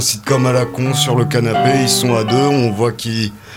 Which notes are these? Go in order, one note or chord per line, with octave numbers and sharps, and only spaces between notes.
C#4 A4 A#4
D3
B2 G3 F5
F#3 C5
D5 F#5